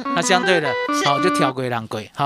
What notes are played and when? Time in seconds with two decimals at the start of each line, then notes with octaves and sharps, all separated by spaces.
0.05 C#4
0.23 B3
0.43 G4
0.65 B4
0.89 D4
1.06 D5
1.19 D4